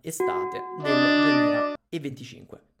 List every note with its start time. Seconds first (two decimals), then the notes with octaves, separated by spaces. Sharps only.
0.20 F#4
0.82 D4 D5 D#5